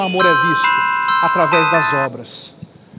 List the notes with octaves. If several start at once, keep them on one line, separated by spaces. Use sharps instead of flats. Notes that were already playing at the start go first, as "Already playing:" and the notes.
Already playing: D#7 F#7
C6 E6 G6
B5 F#6 C7 E7
C6 E6 G6
A5 D#6 F#6 B6 D#7
A6